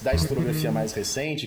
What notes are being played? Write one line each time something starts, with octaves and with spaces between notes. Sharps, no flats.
E2
D#3
C3
E3
D#3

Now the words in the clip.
da historiografia mais recente